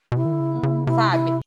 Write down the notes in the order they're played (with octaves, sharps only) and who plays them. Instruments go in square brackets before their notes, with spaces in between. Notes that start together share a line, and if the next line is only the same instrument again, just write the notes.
[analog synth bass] B2
[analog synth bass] C3 [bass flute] E4
[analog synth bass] D#3
D3
C#3
C#3
[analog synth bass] C3 [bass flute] E4
[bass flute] E4